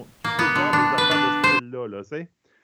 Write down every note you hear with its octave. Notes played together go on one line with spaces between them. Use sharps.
A#3
B3
D3
D4
B4
D4
C5